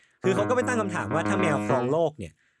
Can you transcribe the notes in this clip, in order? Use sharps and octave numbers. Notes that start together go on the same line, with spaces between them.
B2
G#2
G#2
G#2
G#2
G#2
B2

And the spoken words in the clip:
คือเขาก็ไปตั้งคำถามว่าถ้าแมวครองโลกเนี่ย